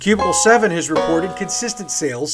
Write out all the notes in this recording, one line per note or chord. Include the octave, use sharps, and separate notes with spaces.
C5 G#5
B3 A#4 B4 C#5